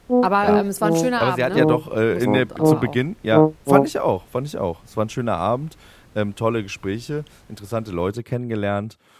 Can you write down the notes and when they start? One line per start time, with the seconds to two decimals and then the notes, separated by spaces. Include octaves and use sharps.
0.10 B3
0.47 G#3
0.82 E3
1.54 D#3
2.25 G#2
2.61 D#3
3.33 D#3
3.68 C#3